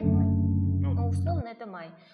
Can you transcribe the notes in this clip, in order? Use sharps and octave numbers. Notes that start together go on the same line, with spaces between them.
F#1 F#2 D3 A3